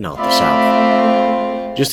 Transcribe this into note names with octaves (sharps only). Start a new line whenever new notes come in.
A3 C4 F4 D5 E5 B5